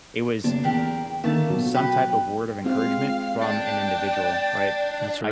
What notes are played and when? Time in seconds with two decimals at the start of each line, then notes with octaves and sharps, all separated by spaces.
0.44 F#1 D4
0.63 E2 D4 G4 A#4
1.24 D3 D#3 A3 A#3 A5
1.50 B2 F#3
1.74 G4 B4
2.64 G#3 C4 F4 F5
3.41 D4 G5 A5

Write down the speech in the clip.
it was some type of word of encouragement from an individual, right? That's right.